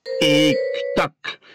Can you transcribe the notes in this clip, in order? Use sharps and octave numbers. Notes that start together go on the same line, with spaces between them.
A#4 C5
B4 C#5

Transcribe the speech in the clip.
ایک تک